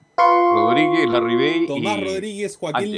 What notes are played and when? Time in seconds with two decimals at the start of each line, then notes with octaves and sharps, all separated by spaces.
0.18 F4 B4 C6 C#6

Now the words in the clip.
Rodríguez, Larribey Tomás y Rodríguez, Joaquín.